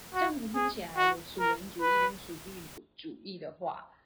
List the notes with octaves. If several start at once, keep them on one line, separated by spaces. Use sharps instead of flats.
F#4
G#4
F#4
A#4
B4